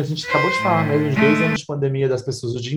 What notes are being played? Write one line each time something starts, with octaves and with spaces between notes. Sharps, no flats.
B4 C5
A2
G#3 A3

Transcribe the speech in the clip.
A gente acabou de falar mesmo de dois anos de pandemia das pessoas o dia